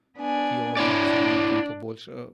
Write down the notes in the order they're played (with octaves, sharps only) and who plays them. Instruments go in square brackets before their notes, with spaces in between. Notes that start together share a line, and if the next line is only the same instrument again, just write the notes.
[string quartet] B3 D4 G#5
[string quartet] D4 [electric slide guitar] E4 C#5 D5